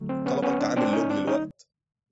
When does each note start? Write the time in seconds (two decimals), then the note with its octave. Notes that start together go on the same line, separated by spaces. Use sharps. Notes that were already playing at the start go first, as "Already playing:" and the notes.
Already playing: D3 F#3 A3
0.09 C4
0.26 B3 C#4
0.42 B3 C#4
0.60 C4 D4
0.77 C4 D4
0.93 C#4 D#4
1.10 C4 D4
1.27 C#4 D#4